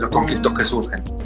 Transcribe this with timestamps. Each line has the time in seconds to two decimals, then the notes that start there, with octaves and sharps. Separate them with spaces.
0.12 D#3
0.23 D#3
0.34 A#3